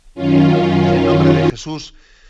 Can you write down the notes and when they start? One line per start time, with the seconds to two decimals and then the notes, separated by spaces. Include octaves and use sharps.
0.15 F#2 D#3 C#4 F4